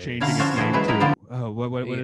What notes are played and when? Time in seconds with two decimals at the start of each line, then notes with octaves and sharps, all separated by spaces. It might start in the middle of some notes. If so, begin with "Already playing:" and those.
0.20 D3 C#4 E4 F5 F#5 A#5
0.39 F3 C#4 D4 F#4 C5 C#5
0.56 E3 A3 G#4 C5
0.73 F#3 G#3 E4 B4
0.88 D#4 E4 A#4 B4
1.00 D3 F3 B3 F4 C5 D5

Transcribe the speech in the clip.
changing his name to oh what what, what Yeah.